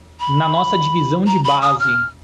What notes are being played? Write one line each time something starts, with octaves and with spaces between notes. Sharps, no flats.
B5
A#5
B5
D#6
F6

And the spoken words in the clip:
na nossa divisão de base